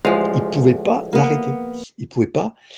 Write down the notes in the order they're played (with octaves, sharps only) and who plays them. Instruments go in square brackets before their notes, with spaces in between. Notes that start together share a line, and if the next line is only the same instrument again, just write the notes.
[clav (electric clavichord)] A1 D2 F5 [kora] F3 G#3
[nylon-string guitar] A#3 B3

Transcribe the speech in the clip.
ils ne pouvaient pas l'arrêter. Ils ne pouvaient pas.